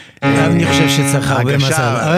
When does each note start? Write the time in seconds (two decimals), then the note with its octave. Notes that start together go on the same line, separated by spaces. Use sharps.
0.23 C#3
0.65 C#3